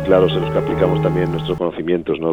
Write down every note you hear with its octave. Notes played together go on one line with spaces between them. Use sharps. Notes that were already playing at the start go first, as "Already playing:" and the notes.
Already playing: D#2 D#3 C#4
G4
A4
G#4
D#2 D#3 A4
G#4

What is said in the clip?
claros en los que aplicamos también nuestros conocimientos, ¿no?